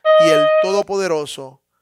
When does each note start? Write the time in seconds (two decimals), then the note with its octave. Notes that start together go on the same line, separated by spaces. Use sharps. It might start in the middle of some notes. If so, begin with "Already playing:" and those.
0.06 D#5